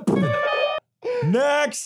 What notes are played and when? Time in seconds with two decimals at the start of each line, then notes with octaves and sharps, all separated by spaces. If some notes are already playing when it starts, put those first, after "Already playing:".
0.16 C#5
0.22 D5
0.47 D#5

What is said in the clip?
Next.